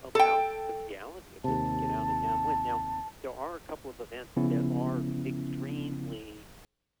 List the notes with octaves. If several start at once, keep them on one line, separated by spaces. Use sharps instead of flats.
A4 G5
D#2 C3 A5
C#3 F3 B3 C#4 E4